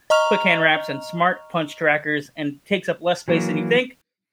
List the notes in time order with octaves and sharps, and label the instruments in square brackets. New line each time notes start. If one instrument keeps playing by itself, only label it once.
[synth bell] D#5 A#5 C#6 F6 F7
[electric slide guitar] E3 F#3 A#3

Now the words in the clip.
quick hand wraps, and smart punch trackers, and takes up less space than you think.